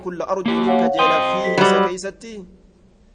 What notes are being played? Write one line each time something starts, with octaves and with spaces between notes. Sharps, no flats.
A#3 G4
C#5 F5 F#5
C5 D#5 G5 C6 D#6 D#7
G4 A4 B6
F#3 G3 B5